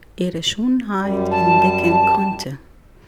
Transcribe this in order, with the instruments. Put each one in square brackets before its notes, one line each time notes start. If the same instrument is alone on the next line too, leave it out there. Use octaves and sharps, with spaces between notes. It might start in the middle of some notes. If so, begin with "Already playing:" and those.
[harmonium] F#2 G3
[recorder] A5